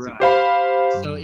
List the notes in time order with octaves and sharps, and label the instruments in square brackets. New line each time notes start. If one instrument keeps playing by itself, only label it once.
[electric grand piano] G4 C5 F5 B5